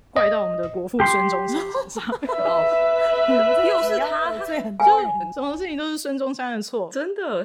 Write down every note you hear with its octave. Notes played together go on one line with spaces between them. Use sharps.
D#5
G4 C6
B4 E5
G#5